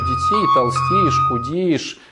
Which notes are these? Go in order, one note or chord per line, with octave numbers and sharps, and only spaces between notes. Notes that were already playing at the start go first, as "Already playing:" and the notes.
Already playing: F2 C3 D#6
C#6
D#6